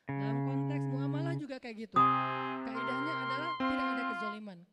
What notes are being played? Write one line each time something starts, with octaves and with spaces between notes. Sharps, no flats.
C#3
C3 C4 G#5 D#6
A#4 C6
C4 F4